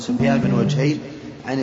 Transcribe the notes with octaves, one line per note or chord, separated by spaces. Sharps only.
B3
C#3 A#3
C#3 G3
D3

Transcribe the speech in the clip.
سفيان من وجهين عن